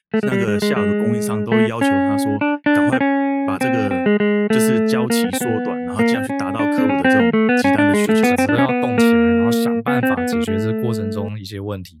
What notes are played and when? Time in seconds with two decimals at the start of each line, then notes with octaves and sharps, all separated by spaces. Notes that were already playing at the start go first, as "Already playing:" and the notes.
0.14 A3
0.23 G#3
0.32 G3
0.47 G#3
0.62 G#3
0.76 G#3
1.52 A3
1.81 C#4
2.41 D4
2.66 D4
2.93 C4
3.01 C#4
3.61 C4
3.91 C4
4.06 G#3
4.20 G#3
4.50 A3
5.10 A#3
5.24 B3
5.33 C4
5.41 B3
5.99 A#3
6.14 C4
6.30 C#4
6.59 D4
6.78 C4
6.89 C#4
7.05 C4
7.19 A#3
7.33 A3
7.49 B3
7.64 C#4
7.78 D4
7.94 G#3
8.09 A3
8.23 B3
8.38 C4
8.49 D4
8.59 C#4
8.69 B3
8.98 A#3
9.88 B3
10.03 C4
10.17 B3
10.33 A#3
10.48 A3